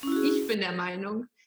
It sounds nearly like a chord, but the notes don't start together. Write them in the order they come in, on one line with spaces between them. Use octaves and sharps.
C#4 E4 F#4 G#4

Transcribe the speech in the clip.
ich bin der Meinung,